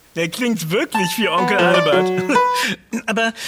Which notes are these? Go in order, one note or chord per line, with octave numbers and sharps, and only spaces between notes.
A5
B3
F3
D5
F#3
B4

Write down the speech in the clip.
Der klingt wirklich wie Onkel Albert. Aber